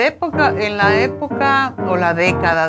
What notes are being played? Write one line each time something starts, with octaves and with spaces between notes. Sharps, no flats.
G2 D#3 G3 D4 G4
G2 D#3 G3 D4 G4
G#2 G3 A#3
G#2 G3 A#3
F1 F2 D#3 A#3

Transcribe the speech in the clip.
época, en la época o la década